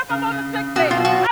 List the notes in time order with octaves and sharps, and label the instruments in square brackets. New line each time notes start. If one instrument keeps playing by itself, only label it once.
[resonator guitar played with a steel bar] C#3
C#3
C#3
[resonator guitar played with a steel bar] B2 [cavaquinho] F#4
[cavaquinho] F4
[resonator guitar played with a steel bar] F#3
[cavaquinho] F#4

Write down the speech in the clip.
if I'm on the sick bed. I